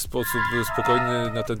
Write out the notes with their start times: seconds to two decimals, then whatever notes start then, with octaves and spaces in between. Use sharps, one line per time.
0.17 B5 C6 F6 G#6 A6
0.66 E5 F5 A5 A#5 D#6 E6
1.02 D#5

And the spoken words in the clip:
sposób spokojny na ten